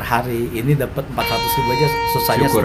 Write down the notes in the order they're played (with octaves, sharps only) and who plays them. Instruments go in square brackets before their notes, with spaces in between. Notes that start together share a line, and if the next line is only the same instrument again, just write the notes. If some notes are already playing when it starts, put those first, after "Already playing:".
[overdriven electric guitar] A#4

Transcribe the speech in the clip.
hari, ini dapat 400 ribu aja susahnya Syukur